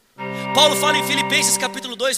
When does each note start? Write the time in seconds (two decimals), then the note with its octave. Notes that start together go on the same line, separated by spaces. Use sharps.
0.19 C3 G3 A#5